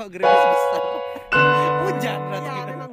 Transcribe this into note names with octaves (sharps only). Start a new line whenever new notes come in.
B4 C#5 F5 F#5 G#5
D3 B3 C6 F#6 E7